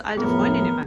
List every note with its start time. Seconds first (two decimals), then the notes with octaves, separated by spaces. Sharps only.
0.17 F2 A2 B3 G#4 A#4